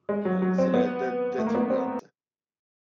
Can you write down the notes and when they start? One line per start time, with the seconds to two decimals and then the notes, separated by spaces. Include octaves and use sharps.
0.09 G#3
0.25 F#3
0.42 F#3
0.58 C4
0.74 B3
1.38 A3
1.47 A#3
1.55 B3
1.62 A#3
1.70 C4